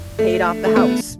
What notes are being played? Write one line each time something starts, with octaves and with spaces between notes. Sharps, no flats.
A3
A3
B3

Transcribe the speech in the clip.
paid off the house.